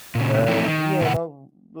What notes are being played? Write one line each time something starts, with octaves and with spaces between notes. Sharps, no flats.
A#2 C#3
E3 F3 A3 C4 D#4 E4
D#3
A#2 C#3 E3 F#5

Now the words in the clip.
E, nie, no,